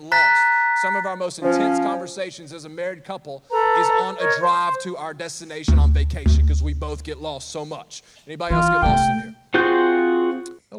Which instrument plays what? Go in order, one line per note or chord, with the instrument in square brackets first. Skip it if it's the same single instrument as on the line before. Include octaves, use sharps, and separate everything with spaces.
[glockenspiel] A#5 F#6 A6 B6
[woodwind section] F3 C#4
[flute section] A4 B4 A#5
A#4 C#5 D#5
C5
[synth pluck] D2
D2
[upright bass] E3 [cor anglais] F4
[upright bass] C3 A3 [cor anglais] G5
[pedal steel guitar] C4 F4 F#4 G#4 G6